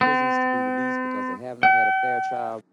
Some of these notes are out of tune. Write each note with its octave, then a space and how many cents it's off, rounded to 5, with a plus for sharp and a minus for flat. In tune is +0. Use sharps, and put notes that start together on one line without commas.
C4 -40
G5 -45